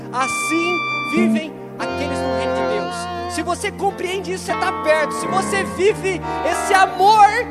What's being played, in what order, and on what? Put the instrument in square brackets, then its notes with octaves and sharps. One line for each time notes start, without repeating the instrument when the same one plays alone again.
[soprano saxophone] D6
[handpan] A3
[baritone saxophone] C3 [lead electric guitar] F4
[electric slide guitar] D#4 A4 [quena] C#6
[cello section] G#2 C#3 C5
[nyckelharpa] E4 [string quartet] F#4 G4 [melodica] A#4
[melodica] D#4 B5 [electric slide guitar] G#4 E5 [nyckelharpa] F5